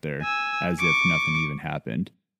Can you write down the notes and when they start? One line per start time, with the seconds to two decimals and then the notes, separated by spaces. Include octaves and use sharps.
0.22 G#5 E6
0.79 C#6 D6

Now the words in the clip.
there, as if nothing even happened